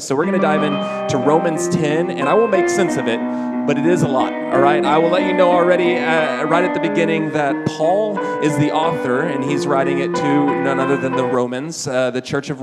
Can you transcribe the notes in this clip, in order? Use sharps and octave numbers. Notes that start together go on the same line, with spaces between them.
G3
D5
C3 D#5
D#5
G3
C4
F3
C3
C3 C5
B3 F4
B2 D#4
B2
B2
D4
B3 D#4
G3 F4
B3 D#4
B3 D4
C3 D#4
B3
B3 D#5
D4
G#3
D#3
D#3
D#3
D3 B4
D4
B3 B4
D3
F3
F3
C4 B4
F3 B4
C3 C5
C4 B4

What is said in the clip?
So we're going to dive into Romans 10, and I will make sense of it but it is a lot, all right? I will let you know already, uh, right at the beginning, that Paul is the author, and he's writing it to none other than the Romans, uh, the Church of